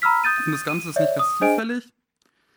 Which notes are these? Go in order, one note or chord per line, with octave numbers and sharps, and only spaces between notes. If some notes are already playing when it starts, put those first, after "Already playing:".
A#5 B5 E6 F6 B6
D#6 G6 A6 D#7
D#7
C#5 D5 E5
D#6
D4 G#4 C5 D#5 G#5 D7